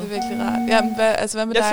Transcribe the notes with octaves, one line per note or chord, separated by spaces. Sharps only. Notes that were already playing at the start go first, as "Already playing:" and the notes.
A#3 F#5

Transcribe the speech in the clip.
Det er virkelig rart. Ja, men hvad, altså, hvad med Jeg dig?